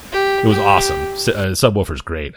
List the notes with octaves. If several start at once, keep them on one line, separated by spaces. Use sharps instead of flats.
G4
G4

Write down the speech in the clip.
it was awesome. Uh, subwoofer's great.